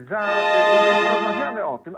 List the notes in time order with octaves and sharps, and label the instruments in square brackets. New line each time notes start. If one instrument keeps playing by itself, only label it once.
[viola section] G#3 F4 D#5 A5